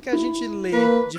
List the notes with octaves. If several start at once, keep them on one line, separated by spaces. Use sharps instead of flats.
E4
A#3 B4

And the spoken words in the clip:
que a gente lê de